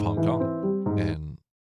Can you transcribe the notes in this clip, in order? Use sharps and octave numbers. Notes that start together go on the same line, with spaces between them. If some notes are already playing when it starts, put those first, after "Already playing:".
Already playing: G#2
E3
C4
G3
G#2